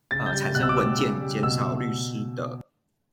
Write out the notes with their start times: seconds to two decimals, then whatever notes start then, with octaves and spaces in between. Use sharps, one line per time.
0.11 C#3 A6
0.26 G6
0.33 G3
0.55 B2 F#6
0.63 E6
0.69 D6
0.77 G3 E6
0.99 C#3
1.20 G3
1.43 B2 E6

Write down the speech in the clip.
呃产生文件，减少律师的